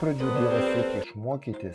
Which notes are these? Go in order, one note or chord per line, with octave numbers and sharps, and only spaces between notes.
B3 A4 C5
B4 D5
C4 G4 B4
A4 C5